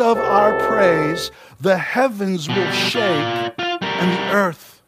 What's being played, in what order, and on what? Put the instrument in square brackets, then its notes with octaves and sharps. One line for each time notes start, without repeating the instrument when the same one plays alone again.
[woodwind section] C#2 C3 A4
[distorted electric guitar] B2 G3
F4 D5
F4 F5
G3 A#4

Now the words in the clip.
of our praise, the heavens will shake and the earth